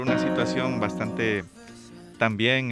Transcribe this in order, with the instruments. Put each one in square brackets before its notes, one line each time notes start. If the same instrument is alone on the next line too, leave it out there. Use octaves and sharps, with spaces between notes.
[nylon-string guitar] F2 F#3 C4 D#4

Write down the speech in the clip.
una situación bastante también